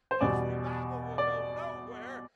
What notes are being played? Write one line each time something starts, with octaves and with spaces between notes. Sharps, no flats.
C5
E2 B2 G3 D5
D5